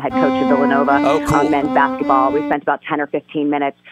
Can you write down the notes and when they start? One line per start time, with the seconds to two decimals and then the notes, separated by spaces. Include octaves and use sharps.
0.12 C4
0.50 B3
0.88 D4
1.26 D4
1.65 C4
2.03 D4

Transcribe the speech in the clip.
head coach of Villanova Oh, cool. on men's basketball. We spent about ten or fifteen minutes.